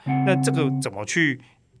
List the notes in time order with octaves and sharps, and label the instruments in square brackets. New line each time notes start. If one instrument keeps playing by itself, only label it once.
[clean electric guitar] C#3 C4 F#5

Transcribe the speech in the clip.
那这个怎么去